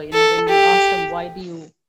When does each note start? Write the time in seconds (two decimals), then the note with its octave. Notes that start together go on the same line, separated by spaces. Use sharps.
0.13 A4
0.49 G4